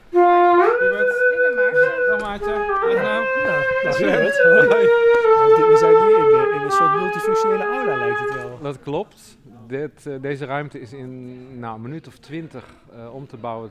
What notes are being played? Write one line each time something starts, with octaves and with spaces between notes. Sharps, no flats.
F4
B4
B4
C5
B4
G#4
G#4
G4
A#4
C5
C#5
B4
A#4
A4
G#4
G4
G#4
A4
G#4